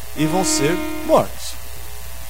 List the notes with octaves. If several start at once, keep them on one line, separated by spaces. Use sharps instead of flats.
D#4 F4